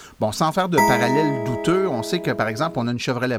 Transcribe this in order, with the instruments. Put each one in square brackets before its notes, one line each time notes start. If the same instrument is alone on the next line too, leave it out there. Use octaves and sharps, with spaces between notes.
[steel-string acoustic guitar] G#3 E4 [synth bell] A#5 B6